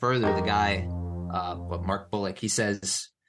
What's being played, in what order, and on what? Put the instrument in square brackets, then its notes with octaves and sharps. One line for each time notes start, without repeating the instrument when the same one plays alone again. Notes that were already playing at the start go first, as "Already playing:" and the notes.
[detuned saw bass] F2 [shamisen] D#3 G4 A#4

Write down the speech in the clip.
further. The guy, uh, what Mark Bulik, he says